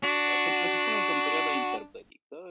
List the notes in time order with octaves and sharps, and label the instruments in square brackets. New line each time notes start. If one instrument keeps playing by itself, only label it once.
[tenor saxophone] D4 [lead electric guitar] F#4